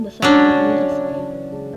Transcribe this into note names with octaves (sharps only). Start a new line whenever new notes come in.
F#3 C#4 D4